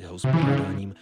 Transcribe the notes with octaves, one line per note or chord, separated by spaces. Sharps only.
C3
E3
C#3